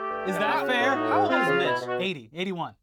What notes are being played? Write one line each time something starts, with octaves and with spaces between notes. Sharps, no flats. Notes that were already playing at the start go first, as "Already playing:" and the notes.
Already playing: A3 G4
G2
D4
C#3
C#4 F#4
A2
D#4
G#2
C4 F4
C#3
B2 E4
B2
F#4